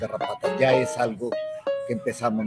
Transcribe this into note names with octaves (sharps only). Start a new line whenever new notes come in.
F5 F#5 B5
F#3 G#4 A4 C#5
A4 A#4 D#5 A5
D#5
C#5